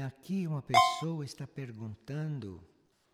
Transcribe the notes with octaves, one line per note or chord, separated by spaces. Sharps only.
F5 F#5 C6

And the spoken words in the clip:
aqui uma pessoa está perguntando